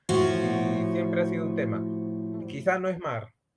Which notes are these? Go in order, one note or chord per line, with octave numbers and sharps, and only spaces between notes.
A2 F3 F#4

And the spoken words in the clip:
Y siempre ha sido un tema. Mm. Quizá no es mar,